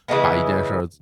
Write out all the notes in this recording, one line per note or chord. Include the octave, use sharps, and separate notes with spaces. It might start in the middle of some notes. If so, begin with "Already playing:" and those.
C#3 E3 G#3 B3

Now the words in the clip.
把一件事儿